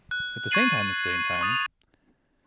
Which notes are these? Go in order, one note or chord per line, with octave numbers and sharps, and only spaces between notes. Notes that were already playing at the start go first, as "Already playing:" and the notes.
F#6
C#6 G#6 A6 C7 D#7 F#7
C#6 D#6 A6 F7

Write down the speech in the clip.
at the same time, at the same time,